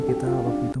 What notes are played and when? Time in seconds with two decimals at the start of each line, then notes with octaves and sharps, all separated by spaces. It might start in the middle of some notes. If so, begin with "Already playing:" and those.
Already playing: F2 D3 G3 A4
0.08 G4
0.26 F4
0.46 D4